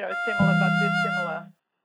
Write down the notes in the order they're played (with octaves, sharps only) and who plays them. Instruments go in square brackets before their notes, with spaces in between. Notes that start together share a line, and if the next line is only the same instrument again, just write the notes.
[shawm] F5
[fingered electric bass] E3 G3